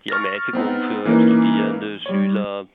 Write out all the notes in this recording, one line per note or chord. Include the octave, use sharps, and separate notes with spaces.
C#6 F6 A6 A#6
B3 C4 D#4
E3 A#3 C#4 D#4
G3 C#5